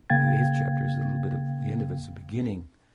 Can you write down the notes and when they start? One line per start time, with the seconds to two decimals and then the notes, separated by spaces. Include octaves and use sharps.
0.10 C#3 A#3 F5 G5 G#6 A6